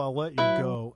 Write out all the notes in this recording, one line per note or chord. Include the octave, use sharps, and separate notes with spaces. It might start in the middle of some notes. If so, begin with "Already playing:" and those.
F#3 E4 B4 E5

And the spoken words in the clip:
I'll let you go,